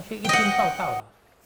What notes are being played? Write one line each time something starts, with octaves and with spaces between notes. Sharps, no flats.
D#5 F#5 G5